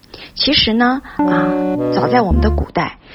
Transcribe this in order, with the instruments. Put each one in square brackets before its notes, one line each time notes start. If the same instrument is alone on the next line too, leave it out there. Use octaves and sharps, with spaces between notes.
[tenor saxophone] F#3 [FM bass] D4
[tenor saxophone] B2
[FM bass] D2 [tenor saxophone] F4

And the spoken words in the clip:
其实呢啊。早在我们的古代，